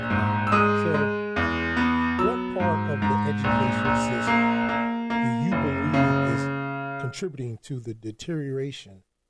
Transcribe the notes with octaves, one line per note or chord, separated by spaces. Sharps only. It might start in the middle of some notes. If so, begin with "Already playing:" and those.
Already playing: A#1
G#2
E6
G#3 D#6
G#3
E2
B3
F#3 E6
G#2
G#2
A#1
A#1
A#3
A#3
A#3
F#1
C#3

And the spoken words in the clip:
Wow. Sir, what part of the education system do you believe is contributing to the deterioration